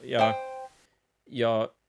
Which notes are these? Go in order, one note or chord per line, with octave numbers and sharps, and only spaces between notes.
C5 G5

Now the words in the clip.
Jag, jag